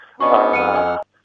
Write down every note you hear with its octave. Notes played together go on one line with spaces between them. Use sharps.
B3 C#4 D4 F#4 D#5 C#6
F2 F#5 F6 C#7 D#7
D#5 G#5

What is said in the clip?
a,